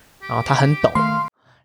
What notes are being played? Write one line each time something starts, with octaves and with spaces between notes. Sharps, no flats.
G4
D#3 A3 F5 C6